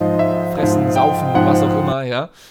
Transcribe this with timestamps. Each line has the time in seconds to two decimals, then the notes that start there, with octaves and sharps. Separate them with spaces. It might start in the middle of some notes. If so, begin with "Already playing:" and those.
Already playing: G#2 F3 D#5
0.19 E5
0.58 G#2 F3
0.96 G5
1.34 G#2 F3 F#5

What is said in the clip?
Fressen, Saufen, was auch immer, ja.